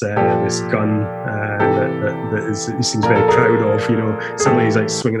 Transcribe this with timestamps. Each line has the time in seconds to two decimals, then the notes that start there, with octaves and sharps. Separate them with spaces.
0.16 A#2 F3 G4 A4
1.60 C3 E3 G4 A4
3.03 A#2 F3 A#4
3.15 A4
3.28 G#4 A#4
4.40 G#4
4.46 A2 E3 G4 A4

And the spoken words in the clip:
uh, this gun uh, that, that that is he seems very proud of. You know, suddenly he's like swinging